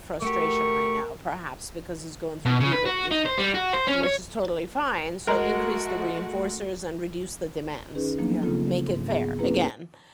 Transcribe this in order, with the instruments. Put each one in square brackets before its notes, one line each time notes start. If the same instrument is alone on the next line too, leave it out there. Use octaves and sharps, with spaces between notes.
[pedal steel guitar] A3 F#4 G4 [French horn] A#4 [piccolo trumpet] C#6
[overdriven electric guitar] B2
C#3
B4
F#4
D#4
C5
G3
F#4
C5
C#4
C#5
[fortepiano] G#3 A#4 [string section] A3 F#4
[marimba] D#3 C#4 D#4 G#4 B4
F3 F#3 A#3 B3 D4 D#4
C#3 A#3 C4 F4 A4
G#2
B3 G#4
A#3 C4 C#4 E4 G#4 B4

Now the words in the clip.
frustration right now, perhaps because he's going through puberty, which is totally fine. So increase the reinforcers and reduce the demands. Yeah. Make it fair again.